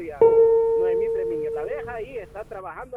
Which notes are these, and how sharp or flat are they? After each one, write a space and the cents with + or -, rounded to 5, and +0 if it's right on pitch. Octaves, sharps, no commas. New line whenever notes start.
A#4 -40